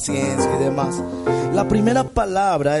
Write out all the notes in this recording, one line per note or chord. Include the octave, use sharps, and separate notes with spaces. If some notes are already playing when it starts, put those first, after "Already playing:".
G2
G2
F2 G4 A#4
F3
C4
F3
F2
F2
C3 F4 A4
C3
C4
C3
C4